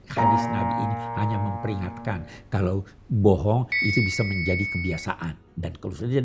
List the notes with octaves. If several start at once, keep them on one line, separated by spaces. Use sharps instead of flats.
A#2 A#5
B6 C#7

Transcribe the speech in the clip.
Hadis Nabi ini hanya memperingatkan kalau bohong itu bisa menjadi kebiasaan dan kalau sudah jadi